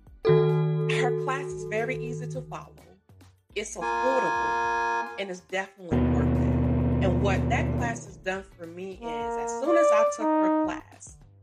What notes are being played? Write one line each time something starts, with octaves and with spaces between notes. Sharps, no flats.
D#3 F#4 A4
A#3 F4 G#5
D#2 B2
A#3
D5
D#4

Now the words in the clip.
Her class is very easy to follow, it's affordable, and it's definitely worth it. And what that class has done for me is as soon as I took her class,